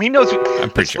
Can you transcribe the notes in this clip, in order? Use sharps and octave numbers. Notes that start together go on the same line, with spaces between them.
F#4 G4 B4 D#5